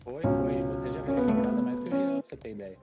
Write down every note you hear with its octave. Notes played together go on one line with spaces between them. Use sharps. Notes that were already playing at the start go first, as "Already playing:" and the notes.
C#2 B2 F#3 C#4
C#4
B3
A3
B3
C#4